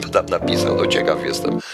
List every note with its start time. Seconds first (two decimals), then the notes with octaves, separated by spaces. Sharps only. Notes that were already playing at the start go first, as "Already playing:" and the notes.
Already playing: E1 D2
0.41 G1 G2 F3 B3 D5
0.55 C5
0.68 B4
0.80 C5
0.94 F5
1.45 D3 F3 A3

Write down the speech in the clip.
by tam napisał. To ciekaw jestem,